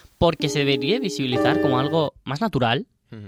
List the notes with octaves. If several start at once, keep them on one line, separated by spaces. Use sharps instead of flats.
D4 G#4
G2 D#4 G4 G#4 D5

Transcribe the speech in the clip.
porque se debería visibilizar como algo más natural